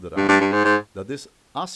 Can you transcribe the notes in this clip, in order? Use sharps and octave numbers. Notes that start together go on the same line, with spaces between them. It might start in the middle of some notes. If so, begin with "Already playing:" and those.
G2
G2
G2
G#2
G#2